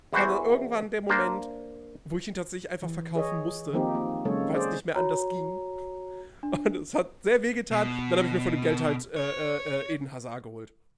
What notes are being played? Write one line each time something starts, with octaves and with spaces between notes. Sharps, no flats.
E2 E3 E4 F#4 C5
A#3 D4 C5
E3
G#4 C#5 D#5
D#3 F3 A#3 C4 D#4 G4
A#3
C#3 F#3 G#3 A#3 A4 C#5
G#4 C5 D5
F#4 C#5 A#5
D4
B2
C#5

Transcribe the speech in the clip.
kam dann irgendwann der Moment, wo ich ihn tatsächlich einfach verkaufen musste, weil es nicht mehr anders ging. Und es hat sehr weh getan. Dann habe ich mir von dem Geld halt äh, äh, Eden Hazard geholt.